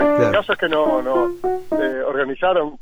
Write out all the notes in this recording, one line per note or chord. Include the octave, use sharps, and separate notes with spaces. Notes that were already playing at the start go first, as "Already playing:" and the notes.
D4
D#4
F4
F#4
D#4